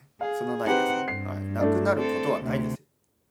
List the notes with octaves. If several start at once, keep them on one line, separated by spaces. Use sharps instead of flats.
G#4 F5
C4 D#4 G4 B4 F#5
G2 C7
A3 D4 E4
C4 A4
D2 C3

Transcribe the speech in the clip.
そのないですね。はい。なくなることはないですよ。